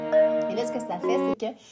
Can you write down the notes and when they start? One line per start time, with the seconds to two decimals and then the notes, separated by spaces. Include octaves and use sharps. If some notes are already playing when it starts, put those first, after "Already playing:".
Already playing: D#3 A#3 D#4
0.12 D#5
1.03 F#3 C#4 F#4